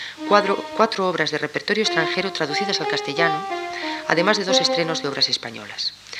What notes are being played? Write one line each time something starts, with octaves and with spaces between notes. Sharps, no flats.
D#4
F4
G4
G#4
G4
F4
D#4
D#4
C4